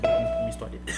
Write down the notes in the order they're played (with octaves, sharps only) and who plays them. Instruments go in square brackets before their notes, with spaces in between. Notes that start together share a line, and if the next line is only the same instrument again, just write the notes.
[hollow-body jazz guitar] E5